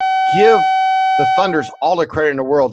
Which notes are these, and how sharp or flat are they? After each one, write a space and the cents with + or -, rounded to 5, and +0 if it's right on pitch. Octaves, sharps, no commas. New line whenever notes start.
F#5 +45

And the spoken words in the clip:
give the Thunders all the credit in the world.